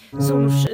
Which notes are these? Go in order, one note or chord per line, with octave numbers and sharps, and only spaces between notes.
C#3